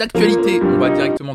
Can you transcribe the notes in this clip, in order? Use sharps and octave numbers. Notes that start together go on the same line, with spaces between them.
F3 A#3
A#3
G2 G3
D#4